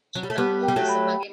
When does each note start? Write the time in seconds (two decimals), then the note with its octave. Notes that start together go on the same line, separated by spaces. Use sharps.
0.15 F#3
0.23 G3
0.30 A3
0.38 G3 B3 G4
0.63 G5
0.68 G3
0.76 F#3 A3
0.89 B5